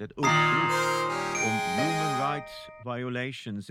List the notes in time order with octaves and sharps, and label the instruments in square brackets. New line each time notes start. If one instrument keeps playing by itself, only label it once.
[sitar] A#2 D#3 [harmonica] F4 [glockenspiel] A#5 D#6 C7
[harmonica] A#4 C5
G3 C#4
[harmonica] G#3 G5 D#6 [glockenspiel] D7
[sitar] D#5